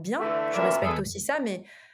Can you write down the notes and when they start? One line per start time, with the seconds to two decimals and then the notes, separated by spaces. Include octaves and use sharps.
0.19 D3 E3 A3
0.54 F#2 A#2 B3 D4 A#4 E5
0.84 G#3 B3 E4 G#4 A4